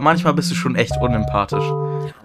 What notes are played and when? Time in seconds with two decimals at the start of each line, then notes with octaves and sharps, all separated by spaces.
0.13 E3 F3
0.89 G#1 C#2 C#3 D#5 F#5
1.51 D3 G4 A4 F5 B5 D#6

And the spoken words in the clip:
manchmal bist du schon echt unempathisch. Ja,